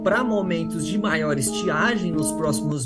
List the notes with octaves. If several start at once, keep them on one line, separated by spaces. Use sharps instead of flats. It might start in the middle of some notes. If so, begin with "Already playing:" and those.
Already playing: A3 D#4
A4
A3
D#4
A3
G#4
A3
D#4
A3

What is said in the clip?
para momentos de maior estiagem nos próximos